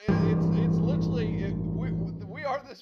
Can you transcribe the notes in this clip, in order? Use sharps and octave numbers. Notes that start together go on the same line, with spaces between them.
A1 G2 E3 G3